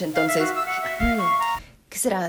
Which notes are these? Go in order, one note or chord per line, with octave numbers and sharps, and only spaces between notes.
F5
E5
F#4
E6
F#5
E5
F5
C#6
A#5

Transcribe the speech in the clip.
Entonces, hmm, ¿qué será?